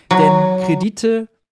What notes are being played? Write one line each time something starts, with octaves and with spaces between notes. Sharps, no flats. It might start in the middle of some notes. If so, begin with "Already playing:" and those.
F#3